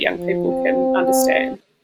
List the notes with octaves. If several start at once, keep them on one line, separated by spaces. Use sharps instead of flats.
F3
C4
C4